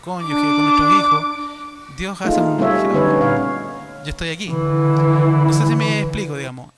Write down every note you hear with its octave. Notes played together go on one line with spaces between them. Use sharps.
D4 D6
A3 D#4 F4 G#4
A#3
G3 A3 C#4 F4 C#5 E5
D3 B3 C#4 D#4 B4 C#5
A#2 C#5 F5
D3 E3